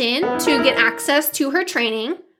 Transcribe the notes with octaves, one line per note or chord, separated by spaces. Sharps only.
B3
E4
A#4
E4
A#4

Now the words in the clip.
in to get access to her training.